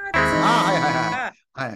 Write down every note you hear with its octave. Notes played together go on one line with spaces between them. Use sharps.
D#2 G#3 C4 E4 B5 C#6
E3 D#4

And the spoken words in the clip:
あはいはいはいがはい。